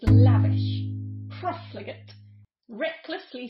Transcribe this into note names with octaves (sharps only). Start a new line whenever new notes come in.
G#2 C4